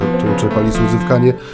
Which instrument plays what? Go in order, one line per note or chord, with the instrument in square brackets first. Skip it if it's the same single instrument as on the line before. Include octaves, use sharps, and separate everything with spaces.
[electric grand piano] F3 [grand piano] B3
[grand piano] C4
[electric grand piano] C#3 [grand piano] B3
[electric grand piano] A3
F3
F3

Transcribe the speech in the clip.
którą czerpali słudzywkanie,